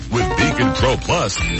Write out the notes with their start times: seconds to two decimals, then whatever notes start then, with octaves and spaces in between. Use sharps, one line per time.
0.20 F#4
0.31 A#4
0.41 A#3
0.51 D4
0.61 C4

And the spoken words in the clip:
With Beacon Pro Plus,